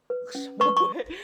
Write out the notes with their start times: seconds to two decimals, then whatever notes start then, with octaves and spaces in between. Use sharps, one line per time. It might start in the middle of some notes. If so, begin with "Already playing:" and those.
0.10 B4
0.35 C#4
0.60 B4 C#6
0.77 C#6